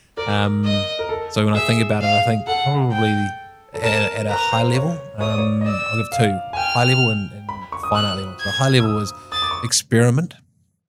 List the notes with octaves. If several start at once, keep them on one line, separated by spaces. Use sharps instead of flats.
A#4 D5
D#5
A#4
A4
G#4 E5
F5
A4 F#5
G5
A4
A#4 A5
B4 A#5
C5
C#5
C#5 D#6
D5
C#5
D#5
D5 E6
F5
G#5
G5 F6
B5
C#6
D#6
E6 F#6
G#6
E6
D#6
D#6 A6
D6
C#6